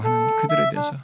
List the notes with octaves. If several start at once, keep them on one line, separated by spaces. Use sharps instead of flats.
A4
E5
D4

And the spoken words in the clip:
하는 그들에 대해서